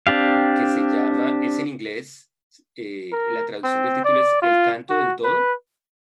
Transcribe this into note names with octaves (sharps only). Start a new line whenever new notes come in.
C4 D4 G4 F5
A#4
C4
D5
F4
F#4
B4